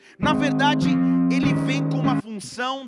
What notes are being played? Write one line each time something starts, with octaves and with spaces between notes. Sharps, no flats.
D#3 G#3 C4
F3 C4
D#3 G#3 C#4
G#3 C#4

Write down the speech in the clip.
na verdade, ele vem com uma função